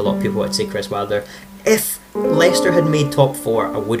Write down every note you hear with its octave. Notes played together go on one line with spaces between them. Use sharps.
G3
G#3
C4
D4
D4
D4
D4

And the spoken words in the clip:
a lot of people would say Chris Wilder. If Leicester had made top four, I would